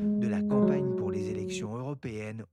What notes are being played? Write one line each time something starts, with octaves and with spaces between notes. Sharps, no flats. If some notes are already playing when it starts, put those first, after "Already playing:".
Already playing: G#3
G#3
F#3